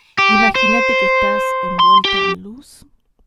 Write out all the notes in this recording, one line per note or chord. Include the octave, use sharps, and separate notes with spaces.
G4
C5
C6
G4